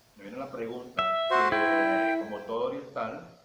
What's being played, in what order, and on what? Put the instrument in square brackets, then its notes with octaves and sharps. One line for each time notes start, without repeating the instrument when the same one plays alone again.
[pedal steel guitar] E5
[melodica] F#4 C5
[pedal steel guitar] E4 [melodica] G5